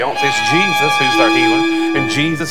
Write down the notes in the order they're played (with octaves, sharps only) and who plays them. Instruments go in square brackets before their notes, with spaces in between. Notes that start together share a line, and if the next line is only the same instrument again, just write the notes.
[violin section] G#5 D6
[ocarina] E4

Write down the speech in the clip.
else? It's Jesus who's our healer and Jesus